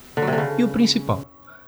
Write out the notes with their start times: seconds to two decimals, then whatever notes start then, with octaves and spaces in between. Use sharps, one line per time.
0.17 D3
0.22 F#3
0.27 C3
0.33 D3
0.38 C#3